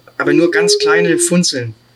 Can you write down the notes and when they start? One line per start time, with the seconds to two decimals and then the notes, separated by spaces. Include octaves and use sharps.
0.25 F4
0.53 G#4
0.80 G#4
1.07 F4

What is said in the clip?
Aber nur ganz kleine Funzeln.